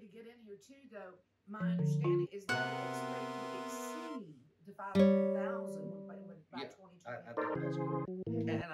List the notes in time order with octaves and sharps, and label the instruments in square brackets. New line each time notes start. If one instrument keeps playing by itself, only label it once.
[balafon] F3
D3
F4
[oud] C3 F#4 [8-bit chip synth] B3 [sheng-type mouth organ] A#4 E5 C6 [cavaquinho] F#5
[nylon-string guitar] G3 C#5
[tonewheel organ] D#4 A4 A#4 C5 D5
C#3 E3 G#4 C5
F#3
A2 E3 A#3